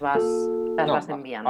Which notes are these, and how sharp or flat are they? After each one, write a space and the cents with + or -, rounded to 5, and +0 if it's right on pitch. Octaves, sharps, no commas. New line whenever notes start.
A#3 +10 F4 +40 A4 +0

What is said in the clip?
vas, las enviando?